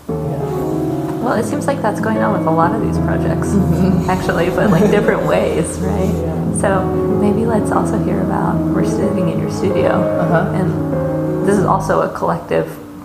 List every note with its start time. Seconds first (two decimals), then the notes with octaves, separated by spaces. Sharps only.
0.08 D#2 A4
0.24 C#3
0.40 F#3 G#4
0.51 F#4
0.56 C4
0.62 D#4
0.72 D#2 E4
0.88 C#3
1.04 F#3
1.20 C4
1.36 G#2 E4
1.52 E3
1.68 C4
1.84 D#4
2.00 G#2 E4
2.16 E3 C#5
2.31 C4 D#4
2.48 D#4
2.63 F#1
2.79 E2
2.95 C#3 E4
3.11 F#3
3.27 F#1
3.43 E2
3.59 C#3
3.75 F#3
3.91 G#1
4.07 F#2
4.23 E3 F#4
4.38 C4
4.55 G#1
4.70 F#2
4.87 E3 A4
5.03 C4 C#5
5.19 E1 C5
5.35 E2
5.51 D#3
5.66 E1
5.82 E1 A4
5.98 E2 F#4
6.14 D#3
6.31 E1
6.46 G#2
6.62 D#3
6.78 F#3 F#4
6.94 C#4 F#4
7.10 G#2 G#4
7.26 D#3
7.42 F#3
7.57 C#4
7.74 E2 E4
7.90 D#3
8.05 A3
8.21 D#4
8.37 E2 E4
8.53 D#3 D#4
8.69 A3 E4
8.80 G#4
8.85 D#4
8.90 A4
9.01 G#2 C#5
9.17 D#3 C#5
9.33 G#3
9.43 G#4
9.49 C#4
9.57 A4
9.65 G#2
9.70 C5
9.81 D#3 C#5
9.97 G#3 D#5
10.13 C#4 C#5
10.29 D#2 A4
10.45 D#3
10.61 F#3
10.76 C#4
10.92 D#2 C5
11.08 D#3
11.24 F#3
11.40 C#4
11.56 G#1